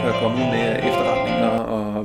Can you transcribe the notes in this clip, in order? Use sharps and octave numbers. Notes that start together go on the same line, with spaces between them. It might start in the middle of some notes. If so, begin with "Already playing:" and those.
Already playing: A2 F3
C5
D5
C3 E3 A4
A4
G4
A2 F3 G4
F4
C4
C4
A#2 F3 D4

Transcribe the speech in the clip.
har kommet med efterretninger, og